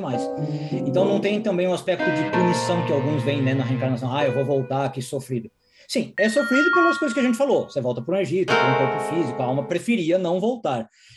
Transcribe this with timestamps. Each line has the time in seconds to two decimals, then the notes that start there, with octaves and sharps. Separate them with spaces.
0.12 C#4 B4 C#5 D#5 G5
0.37 D3 D#3
0.71 C#3 F#3 C4
0.97 G#3 B3 E4 F#4 A4 A#4
1.99 G3 D#4 B4 F5
2.33 A#2 A3 A#4 C5
4.21 B4
6.18 A#6
6.39 F6
6.54 F6
6.73 C#6
8.48 G#3 A3 C4 F#4 A#4 C5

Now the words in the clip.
mais. Então, não tem também o um aspecto de punição que alguns veem né, na reencarnação, ah, eu vou voltar aqui sofrido. Sim, é sofrido pelas coisas que a gente falou, você volta para o Egito, para um corpo físico, a alma preferia não voltar.